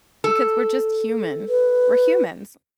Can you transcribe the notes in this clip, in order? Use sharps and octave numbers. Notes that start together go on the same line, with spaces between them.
A4
B4